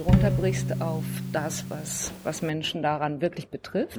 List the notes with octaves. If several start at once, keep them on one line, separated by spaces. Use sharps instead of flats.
C3 F#3